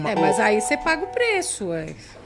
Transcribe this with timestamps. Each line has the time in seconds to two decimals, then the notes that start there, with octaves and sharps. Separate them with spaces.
0.16 B4 F#5 G5 A5 A#5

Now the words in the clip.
É, o- mas aí você paga o preço. É.